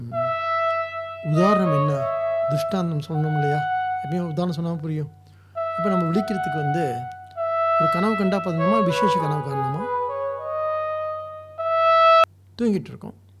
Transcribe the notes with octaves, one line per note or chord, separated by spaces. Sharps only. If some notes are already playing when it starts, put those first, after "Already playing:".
E5
D#5
C#5
E5
F#5
E5
F#5
E5
C#5
B4
G#4
G#4
B4
C#5
D#5
E5